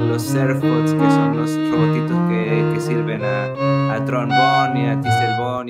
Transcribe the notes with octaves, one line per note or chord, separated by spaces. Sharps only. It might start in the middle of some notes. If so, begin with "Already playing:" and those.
Already playing: A#2 D#4
C#3
D#3 D#4
C#4
D#4
D#3
F3
D#3 F4
D#3
C3 C5
C#3 C#5
C#3
F#5
C#3
A#2 F#5